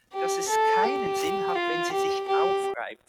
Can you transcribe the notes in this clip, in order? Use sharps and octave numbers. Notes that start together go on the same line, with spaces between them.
G4
A4
G4
F4
G4
G4